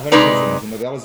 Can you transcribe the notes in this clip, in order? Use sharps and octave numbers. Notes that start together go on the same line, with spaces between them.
C3 G#3 D#4 B4 D5 A#5